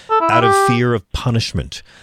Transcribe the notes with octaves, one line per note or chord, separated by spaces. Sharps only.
A4
E4
E4
G4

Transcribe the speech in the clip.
out of fear of punishment.